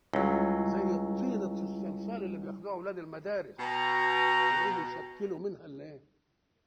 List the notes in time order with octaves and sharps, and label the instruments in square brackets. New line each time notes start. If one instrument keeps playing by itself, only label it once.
[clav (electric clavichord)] C#2 F#3 [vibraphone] G3 E4
[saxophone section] B2 [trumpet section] G5 A#5